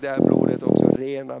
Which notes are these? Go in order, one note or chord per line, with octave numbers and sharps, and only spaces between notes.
E1
D#1